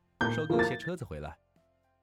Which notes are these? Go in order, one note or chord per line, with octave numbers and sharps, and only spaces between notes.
A#2 G6
F3 A#3
A6